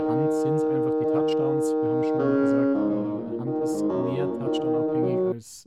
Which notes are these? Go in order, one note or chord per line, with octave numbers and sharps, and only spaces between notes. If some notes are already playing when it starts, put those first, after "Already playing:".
Already playing: D#3
D#3
C#3
G#2
G#2
G#2
A#2
A#2
D#3
D#3
G#2
F#2
F#2
F#2
A#2
D#3
D#3
D#3
D#3
F#3